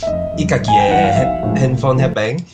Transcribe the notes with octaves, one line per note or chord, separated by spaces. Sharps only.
E5
F1 D#5
F2 D3 G3
A2
G#5
G5
E3 G3 F#5
F5
B1 E5
A2 F3 G#3
A#2
F3 A3